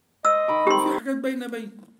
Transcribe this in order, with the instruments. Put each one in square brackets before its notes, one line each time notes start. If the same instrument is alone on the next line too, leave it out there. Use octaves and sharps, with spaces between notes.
[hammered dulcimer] C5 [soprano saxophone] D#5 [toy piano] E6
[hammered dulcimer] D#3 B5 D6
[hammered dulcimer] D#3 C4 [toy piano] G4 C6